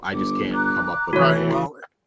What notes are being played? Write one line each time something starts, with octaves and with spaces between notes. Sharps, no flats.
G1 D6
A#5 D6 F#6
A2 E3 F#4 C#5